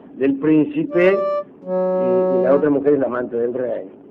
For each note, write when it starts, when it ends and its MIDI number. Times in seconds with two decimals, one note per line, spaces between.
0.91 1.39 74
1.65 2.59 54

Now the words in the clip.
del príncipe y, la otra mujer es la amante del rey.